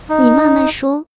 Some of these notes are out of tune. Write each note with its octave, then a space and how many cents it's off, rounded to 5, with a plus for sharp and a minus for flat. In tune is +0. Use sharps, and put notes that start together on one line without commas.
D#4 -5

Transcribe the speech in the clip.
你慢慢说。